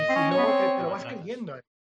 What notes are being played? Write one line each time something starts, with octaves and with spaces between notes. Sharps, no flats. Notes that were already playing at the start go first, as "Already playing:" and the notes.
Already playing: D#5
C4
C#4
C#5
B3
C4